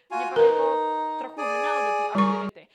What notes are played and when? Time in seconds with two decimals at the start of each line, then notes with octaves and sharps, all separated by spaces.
0.11 F4 F#4 G#5
0.36 D#4 A#4 B4
1.38 G#4 D5 G#5
2.15 G3 G#4 A#4 C#6